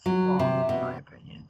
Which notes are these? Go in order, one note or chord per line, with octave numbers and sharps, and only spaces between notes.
F#3
C3
B2